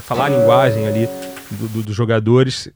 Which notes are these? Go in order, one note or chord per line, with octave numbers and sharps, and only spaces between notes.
C#3 F#3 D4